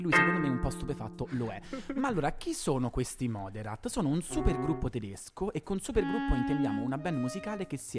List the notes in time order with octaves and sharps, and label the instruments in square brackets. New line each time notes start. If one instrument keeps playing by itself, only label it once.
[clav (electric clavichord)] F3 D#4 A4 C5
[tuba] C3 [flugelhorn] F#4
[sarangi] C#4
D#5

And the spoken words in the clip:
lui secondo me un po' stupefatto lo è. Ma allora chi sono questi Moderat? Sono un super gruppo tedesco e con super gruppo intendiamo una band musicale che si